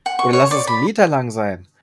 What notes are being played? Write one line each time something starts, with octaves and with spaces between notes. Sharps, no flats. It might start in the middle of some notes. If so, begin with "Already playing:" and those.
F#5
C#6
C#5
D5
B5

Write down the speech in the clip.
Oder lass es einen Meter lang sein.